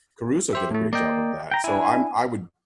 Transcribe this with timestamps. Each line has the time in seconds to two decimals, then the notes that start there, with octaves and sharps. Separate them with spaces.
0.53 G4 C5 E5
0.71 A2 A3
0.93 A#3 D5 D#5 G5
1.51 G5 A#5
1.64 D4 E4 G#5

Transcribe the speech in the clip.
Caruso did a great job of that. So I'm I would